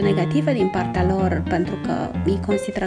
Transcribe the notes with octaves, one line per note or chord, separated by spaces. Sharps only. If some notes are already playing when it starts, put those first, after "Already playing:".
D#3
G#4
A#2
E2
F2
D#4
D3
B3
F2
C5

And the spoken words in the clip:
negative din partea lor pentru că îi consideră